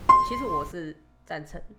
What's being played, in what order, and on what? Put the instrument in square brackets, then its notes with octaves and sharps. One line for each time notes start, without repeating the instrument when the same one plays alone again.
[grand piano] C6